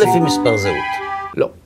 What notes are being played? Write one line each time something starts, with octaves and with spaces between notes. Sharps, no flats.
G4 F#5 A#5
B3 D4
C7
G5 G#5 B5
G4